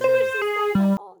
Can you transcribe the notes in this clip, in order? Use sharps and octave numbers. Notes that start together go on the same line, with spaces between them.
C5
G#4
G3